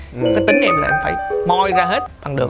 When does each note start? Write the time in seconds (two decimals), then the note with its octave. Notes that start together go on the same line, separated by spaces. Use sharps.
0.21 E4 B4 C5 D5 F#7
0.48 D4 C#5 A6 D7 D#7
0.68 D#6 C#7
0.87 G5 G6
1.30 G#4 B4
1.72 F#5 D#6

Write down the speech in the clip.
Ừ. cái tính em là em phải moi ra hết bằng được.